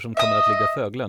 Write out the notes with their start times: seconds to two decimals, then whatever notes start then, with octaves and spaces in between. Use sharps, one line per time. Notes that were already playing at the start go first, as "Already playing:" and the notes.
0.17 D#5 E5 D#6